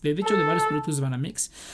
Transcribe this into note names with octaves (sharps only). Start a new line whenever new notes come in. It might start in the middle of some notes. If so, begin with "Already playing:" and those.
A4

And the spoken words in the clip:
De hecho, de varios productos de Banamex.